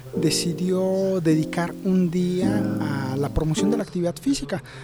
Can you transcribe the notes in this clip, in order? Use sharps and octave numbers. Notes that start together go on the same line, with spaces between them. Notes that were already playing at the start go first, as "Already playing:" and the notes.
F3 A3 D4 G4 A#4
F3 C4 D#4
A2 G3 C4 D#4
A3 D4 G4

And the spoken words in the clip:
decidió dedicar un día a la promoción de la actividad física,